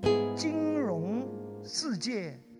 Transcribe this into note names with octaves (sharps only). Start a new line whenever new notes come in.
G#2 B3 E4 G#4